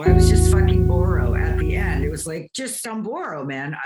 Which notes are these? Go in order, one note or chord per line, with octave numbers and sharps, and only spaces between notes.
A1 E2 F#4